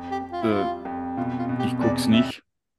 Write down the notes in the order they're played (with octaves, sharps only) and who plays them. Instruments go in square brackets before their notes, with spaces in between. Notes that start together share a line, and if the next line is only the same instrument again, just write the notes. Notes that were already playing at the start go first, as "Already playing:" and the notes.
Already playing: [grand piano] F2
[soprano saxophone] G4
[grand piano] F2
[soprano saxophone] F4
E4
[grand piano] G3 [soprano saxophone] F4
[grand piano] F2
[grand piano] B2 [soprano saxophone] F4
[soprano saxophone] F4
[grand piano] B2
[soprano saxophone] G4
[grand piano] E2 [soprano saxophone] D5
[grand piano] B2 [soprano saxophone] E5